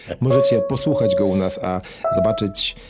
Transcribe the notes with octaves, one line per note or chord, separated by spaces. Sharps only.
C#5
E5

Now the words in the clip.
Możecie posłuchać go u nas, a zobaczyć